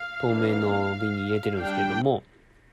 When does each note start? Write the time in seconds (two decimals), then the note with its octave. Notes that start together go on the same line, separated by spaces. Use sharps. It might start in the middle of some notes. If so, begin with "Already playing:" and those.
Already playing: F5
0.25 E3 A#3 D4
1.59 G3 D4 G5